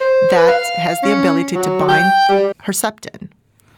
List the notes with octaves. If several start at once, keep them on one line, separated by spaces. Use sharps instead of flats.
C5
B4
F5
C#4
F#3
G5
G3